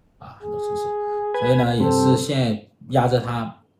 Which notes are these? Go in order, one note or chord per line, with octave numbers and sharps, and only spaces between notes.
G#4
B4 G#5
G2 C3 C4 A4